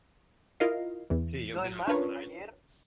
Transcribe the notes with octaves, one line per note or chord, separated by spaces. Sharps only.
E4 F4 A#4 D#5 F5
E2 E3
C#4 D4 F4 A#4 B4 C#5